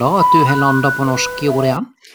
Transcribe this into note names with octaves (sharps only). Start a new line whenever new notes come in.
B5
F#6
F#6
B4
E5